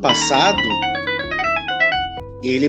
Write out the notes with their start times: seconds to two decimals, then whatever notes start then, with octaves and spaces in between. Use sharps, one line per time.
0.09 D#3 A#3 C#4 B5
0.22 A#5
0.34 A#5
0.46 A#5
0.58 B5
0.70 A#5
0.82 F#5
0.95 C#5
1.07 B4
1.19 C#5
1.31 D#5
1.39 F#5
1.44 E5
1.56 G#5
1.68 F#5
1.80 E5
1.92 F#5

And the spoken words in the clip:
passado, ele